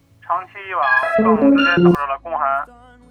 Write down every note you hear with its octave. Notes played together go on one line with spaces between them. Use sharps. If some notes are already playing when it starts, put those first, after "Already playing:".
G#5
E5
A3
C#4
F6
F3